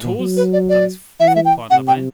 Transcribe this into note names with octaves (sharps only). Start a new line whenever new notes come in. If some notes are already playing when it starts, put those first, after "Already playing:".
F#3
B4
D5
D5
E3 E5
F#5
E5
G5
C3 F#5
G5